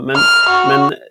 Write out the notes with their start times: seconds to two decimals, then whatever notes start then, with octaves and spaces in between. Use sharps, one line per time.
0.15 F6
0.49 F#4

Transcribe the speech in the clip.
Men, men